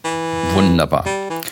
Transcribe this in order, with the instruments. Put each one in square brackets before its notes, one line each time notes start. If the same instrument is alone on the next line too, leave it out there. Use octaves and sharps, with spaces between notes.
[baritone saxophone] E3
G3
E3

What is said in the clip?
Wunderbar.